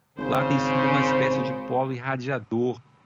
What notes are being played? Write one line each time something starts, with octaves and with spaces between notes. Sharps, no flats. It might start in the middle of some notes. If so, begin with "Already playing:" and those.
G#1 C#3 C5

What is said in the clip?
Lá tem sido uma espécie de polo irradiador